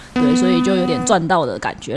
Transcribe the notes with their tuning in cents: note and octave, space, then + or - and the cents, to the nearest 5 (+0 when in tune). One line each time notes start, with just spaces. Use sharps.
B3 +15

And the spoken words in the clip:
对，所以就有点赚到的感觉。